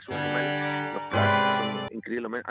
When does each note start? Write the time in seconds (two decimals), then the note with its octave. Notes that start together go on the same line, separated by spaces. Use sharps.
0.11 D3 G3 D5 F#5 G#5
0.63 A#5
1.13 G#2 C3 C#4 B4 D5 G5 C6
1.47 A4